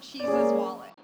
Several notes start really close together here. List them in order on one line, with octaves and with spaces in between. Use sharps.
D5 C#4 G#4 A#3